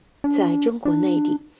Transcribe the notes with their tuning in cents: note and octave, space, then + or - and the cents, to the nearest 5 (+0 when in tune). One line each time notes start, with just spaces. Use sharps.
D4 -30
D4 +15